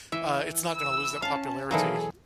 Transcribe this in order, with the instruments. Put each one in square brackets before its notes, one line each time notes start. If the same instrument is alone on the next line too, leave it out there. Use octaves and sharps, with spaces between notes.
[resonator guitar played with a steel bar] E3 [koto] E5
[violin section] E6
[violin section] C#4 A5 [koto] F5
[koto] B2 E3 F#3 [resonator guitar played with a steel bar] D#3 A#3 [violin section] G#4 A4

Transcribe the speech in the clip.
uh, it's not going to lose that popularity